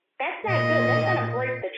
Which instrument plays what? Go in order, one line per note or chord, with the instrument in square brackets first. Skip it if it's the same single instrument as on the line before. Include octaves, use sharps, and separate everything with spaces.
[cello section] A#2 [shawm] D#5